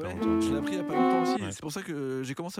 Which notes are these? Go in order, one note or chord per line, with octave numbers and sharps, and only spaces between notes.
A3 E4
D4
C4 F#4